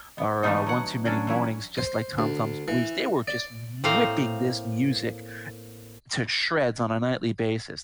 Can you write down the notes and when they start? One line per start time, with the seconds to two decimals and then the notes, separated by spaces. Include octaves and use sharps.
0.18 B3
0.43 D3 E3 G3 A3 B3 D#4
0.66 F#3 F#5
1.05 F#3 C#4 D4
1.27 E3 F#3 E4
1.78 C5
2.19 D2
2.68 E3
3.28 D5
3.84 A2 A#3 C4 F5 A#5